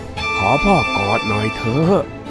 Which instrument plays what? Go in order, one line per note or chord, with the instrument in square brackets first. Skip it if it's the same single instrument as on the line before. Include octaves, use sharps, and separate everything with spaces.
[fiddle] A5 D6